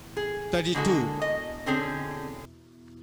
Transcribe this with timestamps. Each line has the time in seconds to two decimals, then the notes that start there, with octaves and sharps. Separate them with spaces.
0.17 G#4
0.74 D3 G#3 A#3 F#4 A4
1.22 D#5
1.66 D3 C4 C#4 G#4 D5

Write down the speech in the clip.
32,